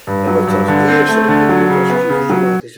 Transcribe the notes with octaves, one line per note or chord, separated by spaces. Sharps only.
G2
F#3
G2
D3
C4
A3
D3
F#3
C#3
B3
C#3
F#3